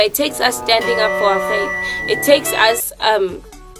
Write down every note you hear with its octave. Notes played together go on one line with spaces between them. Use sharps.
A#1 B2
F#3 D5 B6
D2 A2
F#4 E5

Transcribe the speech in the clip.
It takes us standing up for our faith. It takes us um,